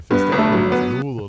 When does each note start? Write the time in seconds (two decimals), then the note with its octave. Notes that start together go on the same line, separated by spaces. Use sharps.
0.11 G2 B3
0.32 G1
0.38 A3
0.52 F#3
0.72 B3